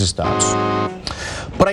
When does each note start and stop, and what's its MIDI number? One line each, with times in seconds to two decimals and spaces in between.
0.24 0.86 44
0.24 1.04 54
0.24 0.86 60
0.24 0.86 63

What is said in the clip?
estados. Para